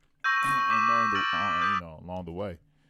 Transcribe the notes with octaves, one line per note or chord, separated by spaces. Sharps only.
C#6 E6 G6 A#6 D#7
D6 G6 B6 E7
F6 A6 D7 F#7
D#6 G6 B6